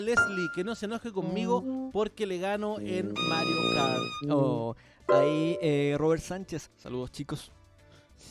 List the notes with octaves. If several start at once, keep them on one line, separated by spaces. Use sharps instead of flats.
F6
F#3
C4
G#2
B1 D#6
A#1
D3
F#4 A#4 B4 D5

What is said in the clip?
Leslie, que no se enoje conmigo porque le gano en Mario Kart. Oh, ahí eh, Robert Sánchez. Saludos, chicos.